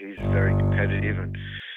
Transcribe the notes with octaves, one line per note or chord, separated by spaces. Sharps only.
G1